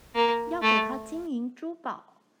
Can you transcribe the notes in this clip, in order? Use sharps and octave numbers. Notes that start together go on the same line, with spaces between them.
A#3
A3